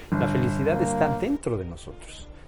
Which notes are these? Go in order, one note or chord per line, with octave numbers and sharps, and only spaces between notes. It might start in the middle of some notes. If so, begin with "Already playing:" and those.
G1
A#3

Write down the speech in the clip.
La felicidad está dentro de nosotros.